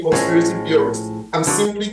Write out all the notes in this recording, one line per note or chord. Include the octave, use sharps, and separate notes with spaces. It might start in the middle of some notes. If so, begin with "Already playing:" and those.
A2 F3 G#3 C#4
D3 F#3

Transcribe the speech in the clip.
conspiracy theorist. I'm simply